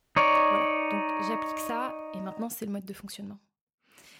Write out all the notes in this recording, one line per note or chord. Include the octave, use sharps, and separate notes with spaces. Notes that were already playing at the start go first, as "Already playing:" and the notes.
D#4 C#5 D5